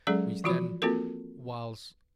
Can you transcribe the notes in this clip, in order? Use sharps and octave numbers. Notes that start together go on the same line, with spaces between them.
F#3 G#3 C#4 G#4 A4 D5
E3 F3 F4 F#4 B5
A#3 C4 F4 F#4 A4 A#4